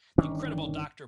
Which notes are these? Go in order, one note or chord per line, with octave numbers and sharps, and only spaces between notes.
G1 D#3 C#4 D4